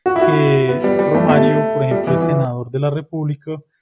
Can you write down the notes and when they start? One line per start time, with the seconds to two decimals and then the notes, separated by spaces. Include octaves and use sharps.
0.06 F#4
0.16 E4
0.21 F#4
0.68 B3
0.84 G3
0.99 G3
1.15 A3
1.29 A3
1.91 G3
2.07 E3
2.22 E3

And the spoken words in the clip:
que Romario, por ejemplo, es senador de la República